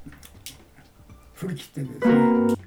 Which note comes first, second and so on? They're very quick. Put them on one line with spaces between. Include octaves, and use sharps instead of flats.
B4 A#3 F#4 A#4 C4